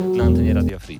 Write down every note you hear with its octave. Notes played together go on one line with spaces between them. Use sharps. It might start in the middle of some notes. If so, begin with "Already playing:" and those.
Already playing: F#3
E1